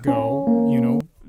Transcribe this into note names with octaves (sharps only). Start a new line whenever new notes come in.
C#4
A#3